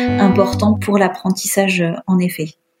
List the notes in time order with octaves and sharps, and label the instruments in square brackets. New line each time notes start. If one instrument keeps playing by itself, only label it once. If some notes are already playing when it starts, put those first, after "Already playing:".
Already playing: [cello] B3
[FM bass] G2
G#2
G#2
G2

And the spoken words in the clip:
important pour l'apprentissage en effet,